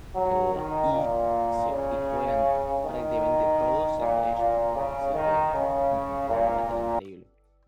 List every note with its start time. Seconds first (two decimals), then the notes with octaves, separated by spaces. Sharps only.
0.15 F#3
0.54 D#3
0.93 A#2
1.70 C#3
2.85 D#3
3.99 A#2
4.37 A#2
4.76 C#3
5.14 D#3
5.53 C#3
6.30 A#2
6.68 A#2